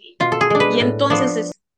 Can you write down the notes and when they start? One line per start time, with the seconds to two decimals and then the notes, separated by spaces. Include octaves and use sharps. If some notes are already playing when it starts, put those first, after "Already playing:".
0.20 B2 F4
0.32 A4
0.41 G#4
0.50 G#3 D4
0.60 B4
0.80 A2
1.10 F3 B3 D4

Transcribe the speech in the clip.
Y entonces es,